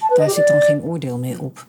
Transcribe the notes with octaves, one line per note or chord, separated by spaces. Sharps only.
A5
B4
D#5
G4
D5